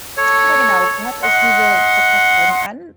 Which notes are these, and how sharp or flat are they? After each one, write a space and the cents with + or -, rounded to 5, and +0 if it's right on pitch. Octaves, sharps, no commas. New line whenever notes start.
A4 +0 C#5 +0
D#5 +25 F#5 +0 C6 +20